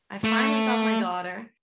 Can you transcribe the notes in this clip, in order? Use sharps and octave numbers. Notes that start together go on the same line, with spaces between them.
A3